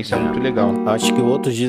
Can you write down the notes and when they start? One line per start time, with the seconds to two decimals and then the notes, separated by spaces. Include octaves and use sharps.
0.11 G3 A#3 D#4 F#4
0.57 G3 A#3 D#4 F#4
1.01 G3 A#3 D#4 F#4